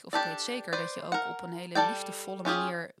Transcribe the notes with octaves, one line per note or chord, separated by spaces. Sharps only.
D4 G4 A4 D5
B4 C5 D5
A#4 F#5
G3 A4 D5 G5
C#4 F4 G4 G#4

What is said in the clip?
of ik weet zeker, dat je ook op een hele liefdevolle manier